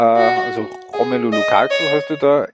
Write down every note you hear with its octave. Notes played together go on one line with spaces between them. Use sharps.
F#4
G#4
D#5
C#5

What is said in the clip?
also Romelu Lukaku hast du da